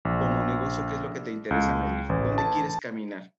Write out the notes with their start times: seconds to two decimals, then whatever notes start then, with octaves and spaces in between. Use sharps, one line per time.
0.05 A#1
1.51 C#2
2.09 A1
2.38 A5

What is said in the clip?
como negocio, ¿qué es lo que te interesa medir? ¿Dónde quieres caminar?